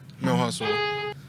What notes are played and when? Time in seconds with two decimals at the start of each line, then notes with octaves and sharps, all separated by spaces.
0.24 F3
0.60 G#4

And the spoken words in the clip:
没有话说，